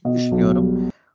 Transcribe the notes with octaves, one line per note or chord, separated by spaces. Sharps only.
B2 D#5
B1
G3